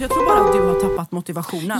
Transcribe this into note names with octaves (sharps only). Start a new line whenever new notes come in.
C5
B4
G#4
G4
B4